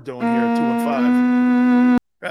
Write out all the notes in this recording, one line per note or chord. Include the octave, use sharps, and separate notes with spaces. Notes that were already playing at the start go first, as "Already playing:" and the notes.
A#3
B3